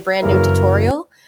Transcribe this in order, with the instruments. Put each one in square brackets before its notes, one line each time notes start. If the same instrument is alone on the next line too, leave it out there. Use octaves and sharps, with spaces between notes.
[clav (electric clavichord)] F#2 C#3 E3 A#3 E4 [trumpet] A#4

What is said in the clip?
brand new tutorial